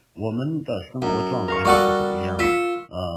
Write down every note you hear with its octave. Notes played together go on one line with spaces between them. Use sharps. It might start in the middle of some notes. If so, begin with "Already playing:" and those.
F#2
A#4 F5 C#6
G3 F#4 A4 C#6 D#6 F#6
F4 E6 B6 C#7